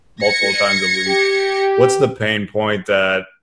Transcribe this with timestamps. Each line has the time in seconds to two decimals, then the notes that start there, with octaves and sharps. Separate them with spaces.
0.22 G#6 A#6 C#7
1.07 G4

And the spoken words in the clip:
multiple yeah. times a week. What's the pain point that